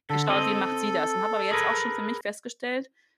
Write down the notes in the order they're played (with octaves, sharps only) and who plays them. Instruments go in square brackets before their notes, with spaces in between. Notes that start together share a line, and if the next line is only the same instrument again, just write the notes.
[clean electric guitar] D3 [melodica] A4
[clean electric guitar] C4 D#5
G#4 A#4 B4